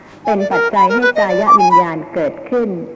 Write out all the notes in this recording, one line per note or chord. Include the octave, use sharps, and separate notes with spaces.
G#5
D5
A#4
B5
A#4
B4
D#5
D5
D6
G#5
B5